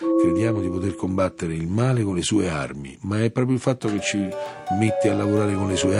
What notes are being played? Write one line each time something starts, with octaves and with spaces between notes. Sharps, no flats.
E4 C5 C#6
A#3
G3
D4
D#3
F#5
C#4
F5
C#4
G#4
D#5
C#3